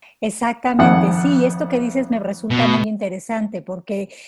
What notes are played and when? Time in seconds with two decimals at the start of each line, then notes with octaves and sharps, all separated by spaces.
0.79 G#1 F2 F#5
2.51 B2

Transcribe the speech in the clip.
Exactamente, sí, esto que dices me resulta muy interesante porque